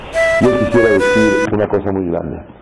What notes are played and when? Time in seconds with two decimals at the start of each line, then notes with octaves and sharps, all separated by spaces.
0.14 E5
0.42 E5
0.45 D5
0.71 D5
0.75 C#5
0.99 B4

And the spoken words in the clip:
yo quisiera decir una cosa muy grande.